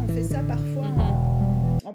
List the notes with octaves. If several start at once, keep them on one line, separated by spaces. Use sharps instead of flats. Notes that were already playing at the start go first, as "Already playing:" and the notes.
Already playing: A1 A2
E3
D3
E1 E2 B2
G3
E3